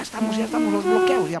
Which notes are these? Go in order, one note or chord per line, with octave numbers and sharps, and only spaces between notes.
A3
D#4
F#4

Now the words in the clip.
estamos, ya estamos los bloqueos, ya